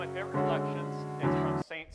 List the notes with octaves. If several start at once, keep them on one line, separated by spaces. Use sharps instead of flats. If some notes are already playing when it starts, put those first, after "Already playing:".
Already playing: F#2 C#3 F#3 C#4 F#4
D3 G#3 C#4 F#4 A4
E2 D3 F#3 A3 E4